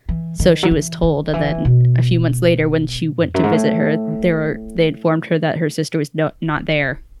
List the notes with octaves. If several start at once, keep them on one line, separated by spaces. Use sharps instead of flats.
E3
D#3
F#3
E3
D#3
E3
B2
E2
F#2
G#2
A2